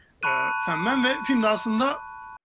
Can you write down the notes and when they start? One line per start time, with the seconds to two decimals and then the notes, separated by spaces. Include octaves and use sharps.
0.23 A5 B5 C#6 F#6 D#7